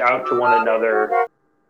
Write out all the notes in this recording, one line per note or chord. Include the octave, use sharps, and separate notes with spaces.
F#4 D6 E6
A5 D#6 F6
B4
F#4
F#4 A#4 C5 F5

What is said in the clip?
out to one another